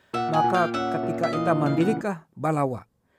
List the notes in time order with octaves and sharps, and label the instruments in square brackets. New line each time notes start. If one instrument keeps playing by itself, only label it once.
[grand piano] A#2 [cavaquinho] E5 F#5
[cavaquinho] F#5 G#5
[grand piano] A#2
[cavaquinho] F5 G5
[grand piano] C#4 [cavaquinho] E5 F#5
[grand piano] A#2
[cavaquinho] E5
[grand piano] E3 [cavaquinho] D#5 F5
[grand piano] C#3 [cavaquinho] F5
[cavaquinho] F#5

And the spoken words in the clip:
maka ketika ita mandirikah balawa.